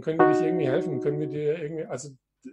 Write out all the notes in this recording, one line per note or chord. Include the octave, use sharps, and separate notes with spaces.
D#4 F#4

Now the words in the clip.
Können wir dich irgendwie helfen? Können wir dir irgendwie, also